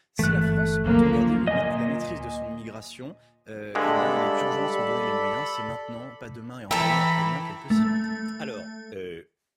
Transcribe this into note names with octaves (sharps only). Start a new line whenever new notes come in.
G1 E3 A3 F#6
D2 F3 F#3 A#3
A#2 D#5 G#5
G2 D3 G3 G#3 A4 D5 B5
E3 A4 E5 G5 A#5 B5
A3